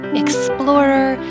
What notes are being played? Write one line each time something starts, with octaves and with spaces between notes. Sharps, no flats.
D4
B4